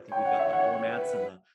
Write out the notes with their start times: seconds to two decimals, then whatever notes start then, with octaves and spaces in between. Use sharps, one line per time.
0.12 C#5 G5
0.25 F#5
0.39 E5
0.53 F#5
0.90 B4